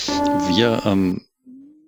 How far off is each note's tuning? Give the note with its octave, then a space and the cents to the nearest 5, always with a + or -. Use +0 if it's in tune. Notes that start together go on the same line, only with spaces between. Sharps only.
D4 -25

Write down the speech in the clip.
wir ähm,